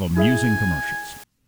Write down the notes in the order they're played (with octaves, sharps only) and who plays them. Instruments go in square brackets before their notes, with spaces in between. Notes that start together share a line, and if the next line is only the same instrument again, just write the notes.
[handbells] E4 G#4 E5 [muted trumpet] G#5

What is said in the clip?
amusing commercials,